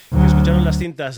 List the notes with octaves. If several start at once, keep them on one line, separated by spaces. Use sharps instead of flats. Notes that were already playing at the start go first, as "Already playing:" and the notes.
D2 F#3